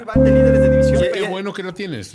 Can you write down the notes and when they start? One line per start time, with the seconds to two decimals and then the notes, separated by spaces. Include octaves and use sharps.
0.16 D2 C4 C5